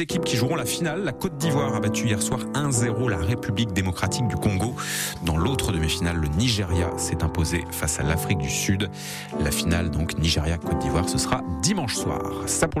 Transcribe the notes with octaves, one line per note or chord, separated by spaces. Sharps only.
C2 C3 F3 B3
A2 E3 A3 D4
C2 B2 G3 B3 D4
G2 D3 F3
F2 C3 G3
F2 C3 E3 B3
G2 D3 G3
B2 A3 D4
G2 F3 C4 E4 G4
E2 B2 G3 D4